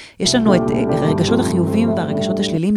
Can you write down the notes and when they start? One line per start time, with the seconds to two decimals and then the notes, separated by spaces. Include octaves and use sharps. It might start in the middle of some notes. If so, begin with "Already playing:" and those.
0.24 C2
0.45 A#2 A3 D4 G4
0.66 C2
0.86 A#2 A3 D4 G4
1.06 G2
1.27 F3 A3 C4
1.47 G2
1.67 F3 A3 C4
1.88 A2
2.09 G3 D4 A4
2.29 A2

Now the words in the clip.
יש לנו את אה, הרגשות החיוביים והרגשות השליליים